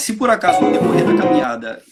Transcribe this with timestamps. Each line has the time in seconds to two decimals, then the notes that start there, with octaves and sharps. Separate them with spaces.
0.48 C#5 F#5
0.61 A3 C4 D4 E4 G#4 B4
0.81 F3 A3 A#3 D4 F#4 G4
0.92 D#3 C4 F4 G#4 C5 G#5
1.06 G#3 E4 F4 E5
1.23 D#4 C5 D#5 F5 F#5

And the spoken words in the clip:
se por acaso no decorrer da caminhada